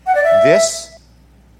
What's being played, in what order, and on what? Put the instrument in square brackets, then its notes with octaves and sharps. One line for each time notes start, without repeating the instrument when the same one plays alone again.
[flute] F#5
D5
E5